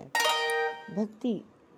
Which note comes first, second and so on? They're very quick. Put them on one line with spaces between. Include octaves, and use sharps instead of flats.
A#5 A#4 D#5 G5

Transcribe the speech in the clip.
है। भक्ति